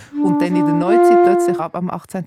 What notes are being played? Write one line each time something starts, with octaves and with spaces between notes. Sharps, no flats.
D4
D4
F4